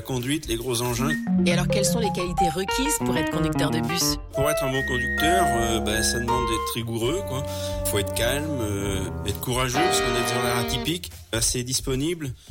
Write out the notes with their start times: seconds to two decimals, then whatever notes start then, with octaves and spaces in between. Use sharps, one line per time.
0.98 A#3
1.10 A#6
1.27 F#3
1.39 F4
1.51 D3
1.70 C5
1.87 F3
2.04 G#5
2.20 C#6
2.38 G5
2.68 A#4
2.85 A#4
3.01 B2
3.16 D#4
3.33 D#3
3.55 C#3
3.70 A#2
3.89 G4
4.01 D3
4.34 E5
4.74 C#2 A#6
5.18 F5
5.92 G#6
6.28 A#4 C6
7.04 F#2 D4
8.75 E2 C3
9.75 G2 A#3 G4 D#5 F#5 B6